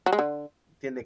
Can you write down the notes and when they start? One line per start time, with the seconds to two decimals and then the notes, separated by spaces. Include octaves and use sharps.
0.06 F#3
0.13 G#3
0.19 D3